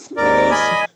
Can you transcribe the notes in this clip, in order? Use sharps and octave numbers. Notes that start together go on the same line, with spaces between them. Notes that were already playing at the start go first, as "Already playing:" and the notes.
D#2 G#2 A#4 D5
D#5 G#5 B5